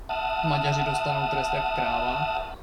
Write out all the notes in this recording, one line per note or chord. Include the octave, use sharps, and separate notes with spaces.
E5 F#5 A5 D#6 F6